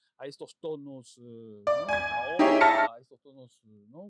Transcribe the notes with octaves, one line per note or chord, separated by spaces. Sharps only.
D5
G#5 G#6
D#4 E4 G4 G#4 C#5
E5 A5 F6 A#6 C#7